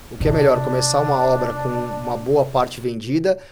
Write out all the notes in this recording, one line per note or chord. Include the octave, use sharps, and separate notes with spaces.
C3 D4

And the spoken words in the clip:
O que é melhor, começar uma obra com uma boa parte vendida